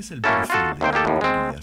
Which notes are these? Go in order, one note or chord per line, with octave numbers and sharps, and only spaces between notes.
A3 A#3 C#4 E4 F#4 A4
F4 F#4 A4
D#2 C3 C5 G5
A#3 D#4 G4 A4
D#2 A2
G#3 C4